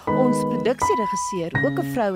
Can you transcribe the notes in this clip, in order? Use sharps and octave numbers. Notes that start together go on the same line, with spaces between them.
D#3 G#3 B3 B5
B5
C#3 A#6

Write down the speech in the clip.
ons produksieregisseur, ook 'n vrou